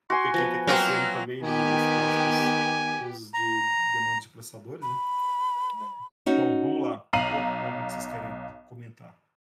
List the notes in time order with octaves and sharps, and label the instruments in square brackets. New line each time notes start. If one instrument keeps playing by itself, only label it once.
[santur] F#4 G#5 [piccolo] C6
[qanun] F3 B3 [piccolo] A#6
[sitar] F#3 A#3 C4 [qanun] D#5 [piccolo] F6
[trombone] D#3 [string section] B3 G4 [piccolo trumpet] G#5
[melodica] A#5
[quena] B5
[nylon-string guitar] C#4 D#4 F#4
[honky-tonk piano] B1 F5 A#5 C7 D#7 F#7